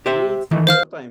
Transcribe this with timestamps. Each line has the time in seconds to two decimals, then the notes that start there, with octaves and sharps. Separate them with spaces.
0.06 G4 C5 E5
0.51 D#3 E3 A3
0.67 C5 F5 F6